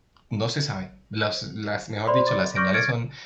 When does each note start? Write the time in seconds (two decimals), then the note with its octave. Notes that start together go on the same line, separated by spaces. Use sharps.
2.07 C5 D5 B5 C6
2.27 D5 D6 A6
2.55 C#6 D6 F6 G6 A#6 D7
2.74 F6 G#6 A6 C#7 D7